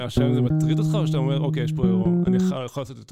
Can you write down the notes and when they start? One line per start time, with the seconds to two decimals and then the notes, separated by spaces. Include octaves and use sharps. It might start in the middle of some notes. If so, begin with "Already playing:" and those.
0.17 B2
0.50 D#3
1.83 F#3
2.05 F3
2.27 F#3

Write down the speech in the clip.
השאלה אם זה מטריד אותך, או שאתה אומר, אוקיי, יש פה, אני יכול לעשות יותר